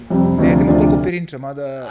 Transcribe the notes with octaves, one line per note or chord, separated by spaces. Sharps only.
F2 C3 G3
D2 C3 F3 D4 F4
D2 C3 F3 D4 F4